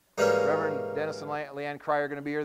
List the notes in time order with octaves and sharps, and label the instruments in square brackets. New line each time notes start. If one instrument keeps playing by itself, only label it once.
[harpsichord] G#2 E3 G3 A#3 C#4 D#4